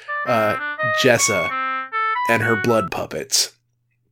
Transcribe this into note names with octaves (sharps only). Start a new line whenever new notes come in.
D5
C4
D4
D#5
C#6
C4
A4
B5
F#4
E5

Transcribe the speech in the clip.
uh, Jessa and her blood puppets.